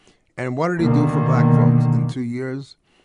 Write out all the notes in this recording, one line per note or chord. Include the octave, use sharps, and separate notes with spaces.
B2 D3 D#3 A#3